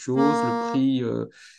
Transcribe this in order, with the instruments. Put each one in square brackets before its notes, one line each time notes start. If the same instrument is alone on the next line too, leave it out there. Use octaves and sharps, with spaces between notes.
[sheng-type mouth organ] A#3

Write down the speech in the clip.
chose, le prix. euh,